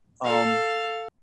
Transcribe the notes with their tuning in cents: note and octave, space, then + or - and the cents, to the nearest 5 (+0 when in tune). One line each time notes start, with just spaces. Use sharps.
A4 +10 F5 +0